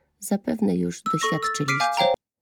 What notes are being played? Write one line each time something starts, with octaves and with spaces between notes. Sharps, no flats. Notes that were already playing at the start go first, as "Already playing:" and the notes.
E6
A4 C#6 A#6
E6 A6
D6 F6 B6 C7 D7 D#7
F5 G#5 D6 G6
C5 C#5 F5 G5 A#5